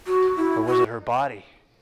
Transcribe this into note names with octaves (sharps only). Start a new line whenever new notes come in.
F#4
E4
F#4